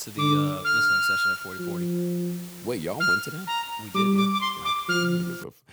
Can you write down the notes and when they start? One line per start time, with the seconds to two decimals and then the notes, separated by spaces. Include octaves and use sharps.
0.18 D3 D6
0.65 F6
1.60 F3
3.00 F6
3.47 A#5
3.95 G3 D6
4.18 D6
4.33 D6
4.41 C6
4.65 D6
4.89 F3 F6